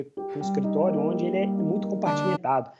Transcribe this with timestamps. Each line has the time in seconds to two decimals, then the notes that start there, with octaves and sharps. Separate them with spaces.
0.17 G4
0.41 G3
0.64 D#4
0.87 A#3
1.10 G4
1.35 G3
1.58 D#4
1.82 A#3
2.05 D3 D4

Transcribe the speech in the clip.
com um escritório onde ele é muito compartimentado.